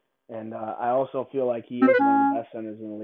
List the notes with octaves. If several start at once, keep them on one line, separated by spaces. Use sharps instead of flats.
C4
C5
B4
C#4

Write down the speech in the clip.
And uh, I also feel like he is one of the best centers in the